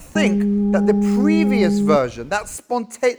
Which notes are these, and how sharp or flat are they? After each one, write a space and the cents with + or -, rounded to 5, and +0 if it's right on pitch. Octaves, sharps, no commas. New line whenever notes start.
G#3 -35